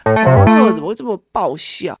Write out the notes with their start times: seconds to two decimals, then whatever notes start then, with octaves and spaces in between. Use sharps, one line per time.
0.06 A2
0.16 A3
0.26 C3
0.37 G2
0.47 A3